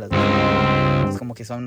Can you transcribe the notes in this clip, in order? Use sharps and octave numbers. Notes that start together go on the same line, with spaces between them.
C#2 G2 G#3 C4